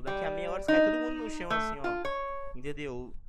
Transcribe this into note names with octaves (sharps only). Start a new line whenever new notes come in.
G3
D#4
A3
F4
C#5